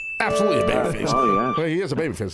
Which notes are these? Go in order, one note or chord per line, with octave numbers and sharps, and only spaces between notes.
A3 D5
D6